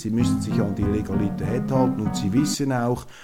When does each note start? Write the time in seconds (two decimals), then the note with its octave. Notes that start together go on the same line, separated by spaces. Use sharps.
0.19 G2 E3 G#3 C4
0.50 C3 F3 A#3
0.81 E2 B2 G#3 B3
1.12 D3 F#3 A#3
1.43 D3 F3 G#3
1.75 D3 G3 C4
2.05 D3 F#3 B3
2.37 G3 B3 D4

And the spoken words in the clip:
Sie müssen sich an die Legalität halten und sie wissen auch,